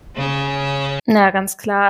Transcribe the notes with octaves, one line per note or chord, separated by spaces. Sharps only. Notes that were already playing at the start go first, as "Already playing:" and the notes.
C#3 C#4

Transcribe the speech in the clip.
Ja, ganz klar.